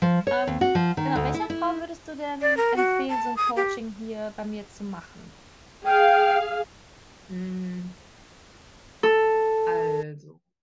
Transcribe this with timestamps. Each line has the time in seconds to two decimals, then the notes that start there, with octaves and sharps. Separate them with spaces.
0.02 F3
0.27 C#5
0.47 D#2
0.61 F#4
0.75 F3
0.97 D#3
1.16 D2
1.34 E4
1.50 E4
2.42 D5
2.57 A#4
2.76 F#4
3.10 A5
3.37 D#6
3.57 G4
5.85 G#4 F5 G5
9.03 A4